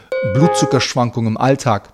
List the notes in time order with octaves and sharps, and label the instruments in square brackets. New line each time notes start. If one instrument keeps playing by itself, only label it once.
[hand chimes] C5
[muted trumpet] G#4